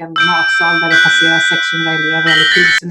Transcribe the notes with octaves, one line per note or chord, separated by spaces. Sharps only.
E6 G6 D7
F#6 G6 B6
E6 A#6 B6 F#7 G7
A6 B6 C#7